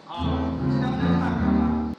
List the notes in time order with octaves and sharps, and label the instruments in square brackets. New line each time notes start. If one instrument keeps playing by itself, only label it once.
[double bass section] E2 C#3 E3 A3 C4
D#2 C#3 F3 G#3 C4
F2 D3 F3 A#3 C#4
D#2 D#3 G3 C4